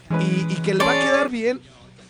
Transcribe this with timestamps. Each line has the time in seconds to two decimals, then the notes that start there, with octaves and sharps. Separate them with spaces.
0.10 E3 G#3 C#4 B4
0.80 C#4 G#4 C#5 D5 A5 C6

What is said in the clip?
y, y que le va a quedar bien